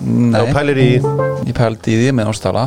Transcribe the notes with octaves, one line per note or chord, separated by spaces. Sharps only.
C#3
A4
C5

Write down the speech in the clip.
pælir í Ég pældi í því með ástala.